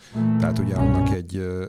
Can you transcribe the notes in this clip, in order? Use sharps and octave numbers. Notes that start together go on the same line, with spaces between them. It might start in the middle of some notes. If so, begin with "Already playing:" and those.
A#2 E3 A3
C2 G2 B2 C#4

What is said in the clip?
Tehát ugye annak egy